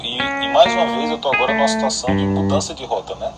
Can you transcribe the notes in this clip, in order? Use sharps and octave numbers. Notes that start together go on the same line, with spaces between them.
C#4
A#3
G#4
A3
G2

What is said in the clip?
E, e mais uma vez eu estou agora numa situação de mudança de rota, né?